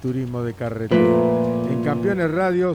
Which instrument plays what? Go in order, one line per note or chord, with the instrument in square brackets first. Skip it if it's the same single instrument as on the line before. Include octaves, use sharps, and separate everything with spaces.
[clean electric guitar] A#2 [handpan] F3 A3 [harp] B4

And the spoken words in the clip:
turismo de carretera. En Campeones Radio